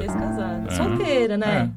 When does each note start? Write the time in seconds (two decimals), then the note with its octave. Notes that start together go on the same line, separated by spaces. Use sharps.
0.08 F#2
0.15 A2
0.80 A#2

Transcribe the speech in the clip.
É, descasada. É. Solteira, né?